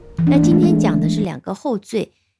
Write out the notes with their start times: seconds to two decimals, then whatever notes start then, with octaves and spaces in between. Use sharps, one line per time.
0.19 E3
0.27 D4
0.35 B3
0.43 A3
0.52 G#3
0.62 G#3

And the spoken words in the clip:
那今天讲的是两个后缀，